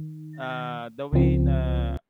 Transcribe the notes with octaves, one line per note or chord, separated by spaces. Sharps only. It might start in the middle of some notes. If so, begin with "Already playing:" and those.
Already playing: D#3
C#2 C#3 F3 C4